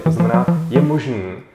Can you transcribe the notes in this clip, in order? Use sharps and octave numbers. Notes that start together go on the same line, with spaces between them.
E3
F3
F#3
F3
D#3
E3
F3